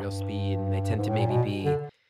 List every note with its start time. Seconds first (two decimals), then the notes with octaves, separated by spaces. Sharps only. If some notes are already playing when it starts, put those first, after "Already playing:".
Already playing: G2
0.97 G#2
1.08 A2
1.19 A#2
1.30 B2
1.65 D3